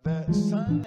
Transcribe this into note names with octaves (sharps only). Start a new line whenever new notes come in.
E3
E3 F3 G3 G#3
A2 E3 D4